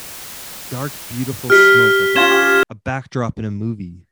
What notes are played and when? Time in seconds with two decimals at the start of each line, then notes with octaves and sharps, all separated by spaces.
1.50 G4 F6 B6
2.15 C#4 F4 G#6 E7 G7
2.30 G4